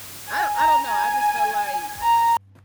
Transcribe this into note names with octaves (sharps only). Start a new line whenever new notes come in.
G#5
A#5
G#5
A#5